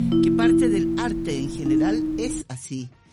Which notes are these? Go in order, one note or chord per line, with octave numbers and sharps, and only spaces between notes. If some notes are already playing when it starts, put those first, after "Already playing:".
Already playing: C3 F3 A#3
E4
E4
D#4